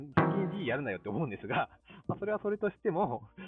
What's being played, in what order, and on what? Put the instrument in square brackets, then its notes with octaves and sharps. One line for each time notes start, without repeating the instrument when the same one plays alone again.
[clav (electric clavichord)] D#3 E3 F#3 C4 D#4 E4